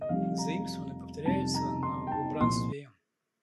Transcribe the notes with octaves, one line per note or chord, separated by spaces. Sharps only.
D#5
F1 F2 D#3 G3 F5
A#5
F2 C3 D#3 G3 A5
A#5
C6
G5
A5
C2 A#2 F3 C6